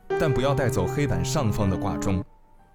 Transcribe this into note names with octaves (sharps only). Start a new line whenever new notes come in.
D#3 G4
C3
D#3
D#3 G4
C3
G#3
D4
G#3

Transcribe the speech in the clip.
但不要带走黑板上方的挂钟。